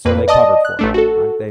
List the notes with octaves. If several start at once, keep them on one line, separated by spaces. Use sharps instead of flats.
F2 A#3 B4
D5 D#5 A5 D#6
F#6
A1 A3 D4
F#4 A4